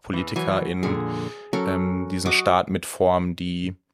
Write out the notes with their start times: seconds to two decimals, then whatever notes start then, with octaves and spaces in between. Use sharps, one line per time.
0.13 E2 E3
0.36 E3 F#3 G#5
0.83 F2 A#2 D3 G#4
1.53 F#3 C#4 A4 A#4
2.25 F#4 D#5 D6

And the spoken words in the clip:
Politiker in ähm, diesen Staat mitformen, die